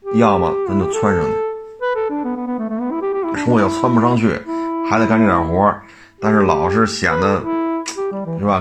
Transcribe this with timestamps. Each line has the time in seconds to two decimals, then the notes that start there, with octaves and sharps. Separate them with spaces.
0.05 G4
0.69 E4
0.81 G4
0.94 A4
1.82 B4
1.95 A4
2.10 D4
2.24 B3
2.36 B3
2.47 B3
2.59 A3
2.69 A3
2.81 B3
2.92 E4
3.02 G4
3.14 G4
3.23 E4
3.35 D4
3.47 D4
3.57 E4
4.46 E4
6.21 G4
7.09 B4
7.23 A4
7.38 E4
7.97 G4
8.12 G3
8.26 E3